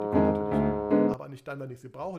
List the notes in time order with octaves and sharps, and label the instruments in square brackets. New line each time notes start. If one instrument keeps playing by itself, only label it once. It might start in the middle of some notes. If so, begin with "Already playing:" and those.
Already playing: [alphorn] G#2
[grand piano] F2 D#3 G#3 D#4
D2
D3 G#3 B3